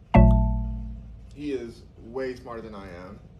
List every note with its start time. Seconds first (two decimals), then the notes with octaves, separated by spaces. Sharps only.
0.14 A1 A#2 F#3 A3 E5 A5